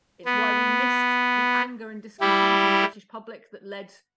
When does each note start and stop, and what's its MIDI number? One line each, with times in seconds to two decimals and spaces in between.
0.25 1.62 59
2.21 2.85 55
2.21 2.85 64
2.21 2.85 67